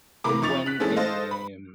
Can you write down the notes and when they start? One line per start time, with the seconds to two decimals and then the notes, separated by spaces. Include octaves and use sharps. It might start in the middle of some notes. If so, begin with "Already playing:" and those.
0.24 C3 E3 A#3 A#5 B5 D6
0.42 F2 D#4 C#6 A6 F7
0.66 F#6 B6
0.80 E3 G#3 C#4 D#4 A4
0.96 A4 C5 D#5 F5
1.31 B5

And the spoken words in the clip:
del buen